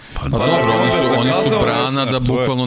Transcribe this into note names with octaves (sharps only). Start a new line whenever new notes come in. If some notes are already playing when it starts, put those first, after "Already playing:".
F3 A3 C4 E5
D3 A3 D4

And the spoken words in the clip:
Pa, pa, pa da dobro, oni su, oni su brana nešto, da bukvalno je...